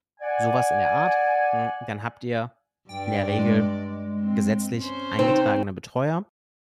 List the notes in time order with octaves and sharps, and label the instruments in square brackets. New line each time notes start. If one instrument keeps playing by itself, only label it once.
[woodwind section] D5 F#5 G#5
[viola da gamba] G2 D5 [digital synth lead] G5
[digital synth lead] G#3
[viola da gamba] C4
C#4 C5
[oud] C4 [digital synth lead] D#4